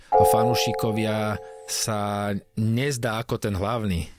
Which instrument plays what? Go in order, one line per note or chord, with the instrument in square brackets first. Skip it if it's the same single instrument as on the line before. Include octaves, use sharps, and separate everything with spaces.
[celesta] A4 C5 F5 F#5 G#5